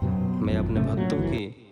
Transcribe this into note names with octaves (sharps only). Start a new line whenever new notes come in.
F#2 B2 F#3 B3
G#1 F#2 F3
G#2 C3 A3 C#4
A#2 F#3
F1 D#2 E3